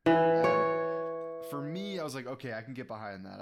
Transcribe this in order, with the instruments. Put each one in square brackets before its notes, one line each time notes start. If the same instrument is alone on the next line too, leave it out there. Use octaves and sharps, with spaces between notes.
[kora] E3
C#5